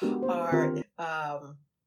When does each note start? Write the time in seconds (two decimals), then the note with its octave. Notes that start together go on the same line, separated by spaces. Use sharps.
0.02 G#3 B3 D4 F#4 G4 A#4
0.22 A#3 B3 C5
0.52 D3 D#3 C4 F4 G4 A#4